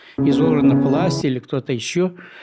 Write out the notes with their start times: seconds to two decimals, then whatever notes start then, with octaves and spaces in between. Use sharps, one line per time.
0.18 C#3 C#4
0.31 B2 B3
0.44 C#3 C#4
0.57 C#4
0.64 B3
0.71 C#3 C#4
0.94 E3 E4